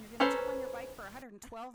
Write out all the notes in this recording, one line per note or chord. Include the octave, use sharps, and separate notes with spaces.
C#4 A4 B4 C5 A#5